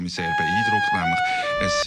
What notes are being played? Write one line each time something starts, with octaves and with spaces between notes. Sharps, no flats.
G#5
F#5
D5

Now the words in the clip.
mich sehr beeindruckt, nämlich es